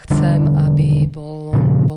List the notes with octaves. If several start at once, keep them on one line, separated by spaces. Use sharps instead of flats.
E1 D3 G3 D4
G2 A#2 C#3 F3